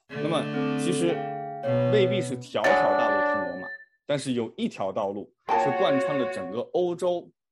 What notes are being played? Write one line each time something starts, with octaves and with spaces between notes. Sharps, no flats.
D3 A3
C4 A4
G#4 F5 G5
B2 C#5
F#3 G#3 D4 A6
A#3 F4 F#4 C#5 G5 A5